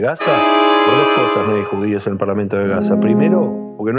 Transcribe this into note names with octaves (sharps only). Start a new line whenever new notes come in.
C#4 D#4 E4 G#4 C5 D5
C3 F3 G#3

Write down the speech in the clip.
Gaza? Por dos cosas no hay judíos en el Parlamento de Gaza. Primero, porque no